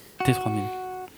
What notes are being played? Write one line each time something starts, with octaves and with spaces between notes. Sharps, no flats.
F#4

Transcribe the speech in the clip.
T3000.